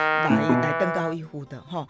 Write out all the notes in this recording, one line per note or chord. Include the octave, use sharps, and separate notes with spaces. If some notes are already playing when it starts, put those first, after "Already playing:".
Already playing: D#3
A2 E3
B2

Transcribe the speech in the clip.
来来登高一呼的哈。